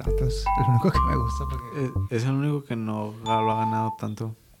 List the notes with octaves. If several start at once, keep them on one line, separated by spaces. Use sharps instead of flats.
G1 A4
G5 B5
C#2 C6 D6
G2
A5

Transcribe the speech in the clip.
Atlas. El único que me gusta porque... Es, es el único que no lo ha ganado tanto.